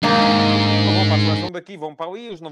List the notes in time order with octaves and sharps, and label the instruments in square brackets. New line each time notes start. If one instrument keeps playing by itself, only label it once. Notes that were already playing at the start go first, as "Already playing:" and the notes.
[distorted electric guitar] G#2 [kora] D#3 A#3 D#4 [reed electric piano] D4